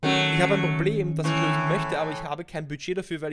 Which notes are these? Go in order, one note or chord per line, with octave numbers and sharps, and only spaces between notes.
D#3 F#3 A3 C#4
A2 E3